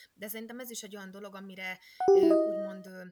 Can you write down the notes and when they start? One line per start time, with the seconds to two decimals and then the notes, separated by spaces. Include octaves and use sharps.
2.00 F#5
2.08 G4
2.15 F#4
2.23 E4
2.30 D#5